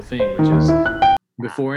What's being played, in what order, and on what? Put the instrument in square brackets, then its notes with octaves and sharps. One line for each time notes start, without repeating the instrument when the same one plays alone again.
[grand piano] C5
D#3
D#2
E4
F#6
G5